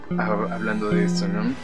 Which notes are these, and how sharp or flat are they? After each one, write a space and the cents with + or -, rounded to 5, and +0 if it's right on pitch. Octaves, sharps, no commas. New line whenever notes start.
F3 +20
F3 +10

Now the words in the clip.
hablando de esto, ¿no?